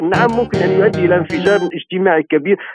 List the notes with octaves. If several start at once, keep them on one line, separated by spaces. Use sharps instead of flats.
D#3 F#3
D2 C4
G2 A#2 D#3 F#3 A#3 C#4
G2 D#3
F3 F#3
F3 G5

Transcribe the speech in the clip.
نعم ممكن أن يؤدي إلى انفجار اجتماعي كبير